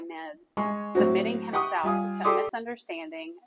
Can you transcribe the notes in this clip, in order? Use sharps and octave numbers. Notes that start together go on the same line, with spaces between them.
G#3 G#5 C#6
A2 F#3 C4 F#4
G4 F#5 G5 C#6 D#6
G3 F4 G#5 D#6
G4 A4 D5 C6 D6 D#6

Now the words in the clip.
men, submitting himself to misunderstanding,